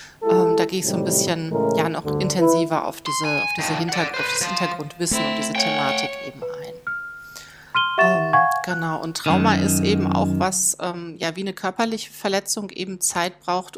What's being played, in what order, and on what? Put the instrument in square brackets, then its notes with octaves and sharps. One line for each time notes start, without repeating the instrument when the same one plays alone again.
[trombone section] G#3 E4 G4 A4
A2 C3 D#3 F#3 G3
A2 C#3 E3 G#3 A3 A#4
D2 G2 D3
E4 B4
[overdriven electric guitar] C6
G#5
D#3 F3
D5 F#5
B4 C5
F3 F4
[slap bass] A3 [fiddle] C4 E4
[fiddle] C#5 [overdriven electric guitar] F#5 G5
[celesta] B4
F6
C6 F6 D#7 G7
G4 E5 F#5 C#6 A6 E7
F5 F#5 G#5 C#6 G#6
F#6
[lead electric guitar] F#2 D#3